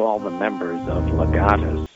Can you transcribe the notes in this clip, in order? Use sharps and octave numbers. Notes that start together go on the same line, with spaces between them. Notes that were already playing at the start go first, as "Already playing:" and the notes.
C4
A1 D#2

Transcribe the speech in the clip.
all the members of Legatus